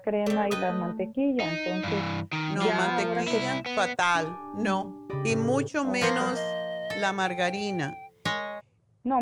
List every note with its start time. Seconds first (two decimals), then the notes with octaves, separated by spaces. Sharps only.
0.26 A3 C4 D5
0.51 A4 B4 D#5 G5
0.70 A3
1.40 D#4
1.83 G2 E3
2.33 D#3
2.61 F3
3.27 C2 E4
3.66 B3
4.15 D4 G4 G#5
5.10 C#3 G4 D5 D#5 B5
5.29 A2
6.01 F3 A#3 A#4 C5
6.35 D#5
6.90 A4
7.22 G5
8.25 G#3 C#5 D#5